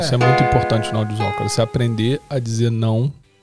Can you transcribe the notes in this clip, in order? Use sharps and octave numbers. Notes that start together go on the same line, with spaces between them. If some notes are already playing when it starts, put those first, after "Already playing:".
G#3 B3 F4
G#4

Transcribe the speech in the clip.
Isso é muito importante no audiovisual, cara. Você aprender a dizer não